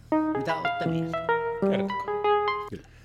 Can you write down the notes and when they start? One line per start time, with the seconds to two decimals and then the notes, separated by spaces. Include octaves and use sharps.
0.12 D#4
0.35 G#4
0.49 B5
0.65 F5
0.86 E3
1.14 E5
1.29 A#4
1.62 G3
1.90 B5
2.08 G#4
2.24 G#4
2.48 C6